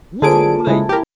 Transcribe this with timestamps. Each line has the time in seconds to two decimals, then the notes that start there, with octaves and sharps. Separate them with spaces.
0.22 D3 F3 A#3 G#4 A4 D7
0.67 C#3 G#3 E4
0.89 G4 A#4